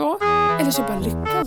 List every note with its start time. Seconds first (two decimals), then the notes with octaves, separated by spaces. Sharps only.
0.21 E2 G#4
0.47 E3
0.73 C#3
1.00 E2
1.26 D3 A4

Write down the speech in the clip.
vara, eller så är det bara lyckan